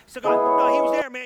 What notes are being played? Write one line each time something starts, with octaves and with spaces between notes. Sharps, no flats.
G#3 B3 E4 G#4
C#5
C#5